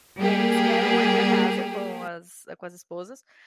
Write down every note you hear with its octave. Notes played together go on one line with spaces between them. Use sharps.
G3 A#3 G4 G#4